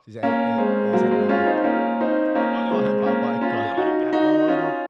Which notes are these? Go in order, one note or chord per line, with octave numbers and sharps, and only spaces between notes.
A#3 C#4
G#3 C4
F#3 A#3
G#3 C4
C#4 F4
C4 D#4
A#3 C#4
C4 D#4
A#3 C#4
G#3 C4
A#3 C#4
C#4 F4
D#4 F#4
D#4 F#4
C#4 F4